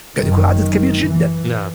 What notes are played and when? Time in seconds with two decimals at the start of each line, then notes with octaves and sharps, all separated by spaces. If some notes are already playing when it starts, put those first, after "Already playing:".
0.17 F#1 F#2 D#3
1.04 E3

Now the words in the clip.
قد يكون عدد كبير جدا. نعم.